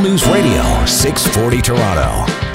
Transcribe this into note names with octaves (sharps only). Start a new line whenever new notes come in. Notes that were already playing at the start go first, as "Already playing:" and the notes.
B2 A3 E4 G4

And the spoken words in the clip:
News Radio 640 Toronto.